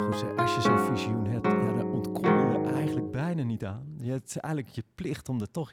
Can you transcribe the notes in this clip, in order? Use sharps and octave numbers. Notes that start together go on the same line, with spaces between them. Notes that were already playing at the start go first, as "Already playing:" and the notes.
Already playing: G#2 C5
G#4
F4
G#2 F#3 C#4
G#2 F#3
G#2 D#3 F#3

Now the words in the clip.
goed, zei, als je zo'n visioen hebt, ja, dan ontkom je er eigenlijk bijna niet aan. Je, is eigenlijk je plicht om er toch